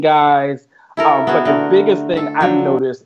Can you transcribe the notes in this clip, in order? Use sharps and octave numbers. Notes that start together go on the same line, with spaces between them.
E4 A4 A#4
B3 C#4 F#4 G#4
D3 A3 A#4
A4
F3 F#3 D4